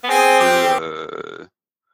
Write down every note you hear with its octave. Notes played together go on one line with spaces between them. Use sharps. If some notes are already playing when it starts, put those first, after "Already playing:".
B3
C4 G#4
G4